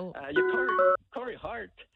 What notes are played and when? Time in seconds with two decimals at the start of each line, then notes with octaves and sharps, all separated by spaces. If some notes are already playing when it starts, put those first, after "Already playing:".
0.36 F#4 F#6
0.69 C#6
0.79 C#5 E6